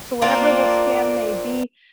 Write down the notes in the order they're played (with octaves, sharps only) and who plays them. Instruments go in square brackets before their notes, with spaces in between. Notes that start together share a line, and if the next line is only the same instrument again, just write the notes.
[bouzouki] A#3 C4 D4 F4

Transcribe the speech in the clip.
So whatever the scam may be